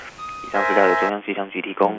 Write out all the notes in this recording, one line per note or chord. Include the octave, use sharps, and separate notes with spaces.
D#6
A#4 C5 E5 G#5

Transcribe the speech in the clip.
以上资料由中央气象局提供。